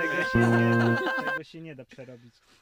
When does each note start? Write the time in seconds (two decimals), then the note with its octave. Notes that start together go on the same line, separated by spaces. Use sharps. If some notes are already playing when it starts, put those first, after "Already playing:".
Already playing: C5
0.35 A#2